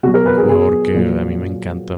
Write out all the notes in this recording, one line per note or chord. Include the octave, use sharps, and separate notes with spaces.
B2 F#3 F#4
A#4
B4
G#4
B2 F#3 G#4
A#2 F#3